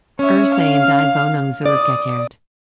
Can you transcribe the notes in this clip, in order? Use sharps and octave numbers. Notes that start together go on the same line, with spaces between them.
C#4 C#5 E5
F5 F6
D5 D#6